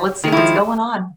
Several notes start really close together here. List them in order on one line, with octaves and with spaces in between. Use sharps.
D#3 G#3 E4 F3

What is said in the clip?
Let's see what's going on.